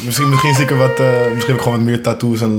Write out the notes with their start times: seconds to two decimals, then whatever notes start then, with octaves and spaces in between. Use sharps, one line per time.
0.19 D6
0.32 C6
0.44 A#5
0.56 C5
0.69 A#4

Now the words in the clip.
Misschien, misschien zie ik er wat, eh, misschien heb ik gewoon wat meer tattoos en